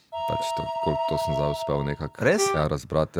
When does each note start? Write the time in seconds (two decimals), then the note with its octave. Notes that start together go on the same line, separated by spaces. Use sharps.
0.13 E5 A#5
2.38 G4